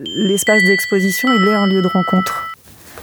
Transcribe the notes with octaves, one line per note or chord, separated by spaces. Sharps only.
G7
B6
E6